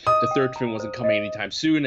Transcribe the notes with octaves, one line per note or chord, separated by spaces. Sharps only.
D#5 D#6
G5
A#5
C5
D#5